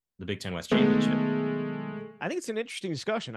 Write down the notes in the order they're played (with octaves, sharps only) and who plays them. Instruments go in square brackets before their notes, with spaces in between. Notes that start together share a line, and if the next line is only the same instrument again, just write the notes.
[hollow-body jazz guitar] B1 D#3 B3 [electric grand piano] G#3 A3